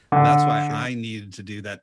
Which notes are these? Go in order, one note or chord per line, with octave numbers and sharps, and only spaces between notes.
D3